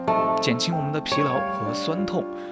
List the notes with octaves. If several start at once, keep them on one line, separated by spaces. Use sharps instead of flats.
A3
C#5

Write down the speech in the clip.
减轻我们的疲劳和酸痛，